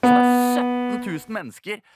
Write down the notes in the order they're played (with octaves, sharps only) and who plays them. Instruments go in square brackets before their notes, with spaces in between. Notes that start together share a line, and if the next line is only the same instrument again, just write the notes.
[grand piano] B3